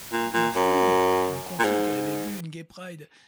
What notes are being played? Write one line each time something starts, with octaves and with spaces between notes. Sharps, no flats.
A#2
A#2
F#2
A#2
G#2